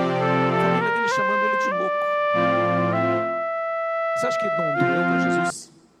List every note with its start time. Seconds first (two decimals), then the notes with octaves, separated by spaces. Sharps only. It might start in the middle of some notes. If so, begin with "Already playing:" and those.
Already playing: C3 F3 C4 G4 D5
0.20 A4
0.51 A4
0.81 A#4
1.12 C5
1.72 D5
2.32 A2 F3 C4 F4
2.93 E5
4.75 F3 C4 F4 F5